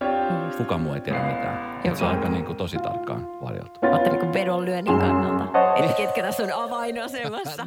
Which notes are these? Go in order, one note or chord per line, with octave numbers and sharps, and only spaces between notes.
C4 D4 F4 G4 C#5
A1 B3 F5 C7
D2 G#2 C4 A#4 D#7
F4
B3 C#4 F4 C6 A6
F#2 G#4 C6 E7
C5 C#5 D#5 F#5 A5